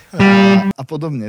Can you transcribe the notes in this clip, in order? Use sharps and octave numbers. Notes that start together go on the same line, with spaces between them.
G3